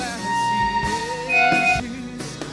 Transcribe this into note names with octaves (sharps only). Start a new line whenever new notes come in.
A#5
F5 F#5 D#7